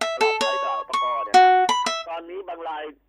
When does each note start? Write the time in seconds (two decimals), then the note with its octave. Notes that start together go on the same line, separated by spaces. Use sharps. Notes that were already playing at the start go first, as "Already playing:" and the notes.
0.01 E5
0.21 A4
0.41 C#5
0.93 C#6
1.34 F#4
1.69 B5
1.86 E5